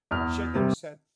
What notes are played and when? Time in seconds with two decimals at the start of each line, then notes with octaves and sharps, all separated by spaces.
0.11 E2 F6
0.55 C3 G3